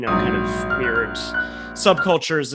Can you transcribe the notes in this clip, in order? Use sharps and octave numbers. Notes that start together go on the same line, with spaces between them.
A#1 G#2 F#3 D#6
F6
F#6
F6
F#6
F6